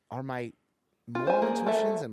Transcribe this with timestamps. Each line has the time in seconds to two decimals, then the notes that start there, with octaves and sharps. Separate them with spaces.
1.15 F4
1.27 C5 G#5
1.42 A#3 G#4
1.66 A3 A4 E5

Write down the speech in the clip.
are my moral intuitions and